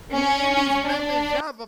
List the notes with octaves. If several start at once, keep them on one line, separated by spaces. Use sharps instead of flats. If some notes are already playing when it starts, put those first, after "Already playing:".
C#4
D4